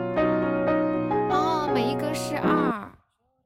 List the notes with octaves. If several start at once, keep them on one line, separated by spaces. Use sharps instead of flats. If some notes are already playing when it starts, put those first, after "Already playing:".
Already playing: B2 F#3 C#4 F4
B2 F#3 C#4 D#4 D#5
C#4 C#5
D#4 D#5
B2 F#3 C#4
G#4 G#5
F#4 F#5
B2 F#3 C#4 G#4 G#5
F3 G#3 B3 D#4